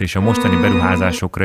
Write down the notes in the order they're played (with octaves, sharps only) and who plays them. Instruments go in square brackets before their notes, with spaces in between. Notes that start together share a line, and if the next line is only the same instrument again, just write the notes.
[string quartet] A#3 D#6 [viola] B3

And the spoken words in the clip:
és a mostani beruházásokra